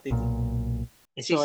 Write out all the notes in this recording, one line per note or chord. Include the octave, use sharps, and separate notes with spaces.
B1 A#2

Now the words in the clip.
Titi. Eso